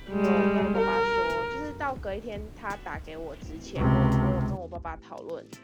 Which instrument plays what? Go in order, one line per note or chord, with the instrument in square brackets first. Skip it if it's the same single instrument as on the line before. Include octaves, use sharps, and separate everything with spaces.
[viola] G3 G#3
A#4
[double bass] C#2 C3